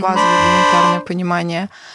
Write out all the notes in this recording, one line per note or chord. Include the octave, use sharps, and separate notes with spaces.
D4 C5 B5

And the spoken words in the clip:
базовое гуманитарное понимание.